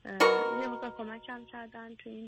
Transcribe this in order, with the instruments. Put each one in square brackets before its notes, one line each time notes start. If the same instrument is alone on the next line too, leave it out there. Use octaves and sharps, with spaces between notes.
[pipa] B2 F#4 A#4 C#6